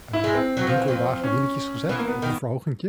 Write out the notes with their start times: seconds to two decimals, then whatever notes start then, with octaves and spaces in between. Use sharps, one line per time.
0.13 E4
0.24 G#2 G#3
0.34 C4
0.57 F#3
0.67 F3
0.78 E3
0.88 F2 F3
1.24 C#4
1.89 E3 B3
1.98 A#3
2.08 B3
2.22 D#3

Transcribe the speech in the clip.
winkelwagenwieletjes gezet. Op een verhogingje.